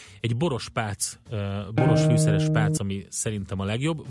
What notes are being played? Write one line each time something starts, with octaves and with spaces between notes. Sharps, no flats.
D#3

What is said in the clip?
egy boros pác, e, boros fűszeres pác, ami szerintem a legjobb.